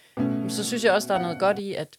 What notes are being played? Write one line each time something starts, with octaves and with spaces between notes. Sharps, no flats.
B2 A3 C#4
F#5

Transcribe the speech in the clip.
så synes jeg også, der er noget godt i, at